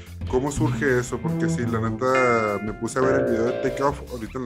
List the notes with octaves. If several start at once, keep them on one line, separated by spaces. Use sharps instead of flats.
F2
D3
B2 A#3
A3
E3
A2
F4
A#1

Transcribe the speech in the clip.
cómo surge eso? Porque sí, la neta, me puse a ver el video de Take Off ahorita en